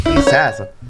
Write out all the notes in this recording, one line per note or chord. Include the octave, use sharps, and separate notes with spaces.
E4
C#4
C#5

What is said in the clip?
Y saso.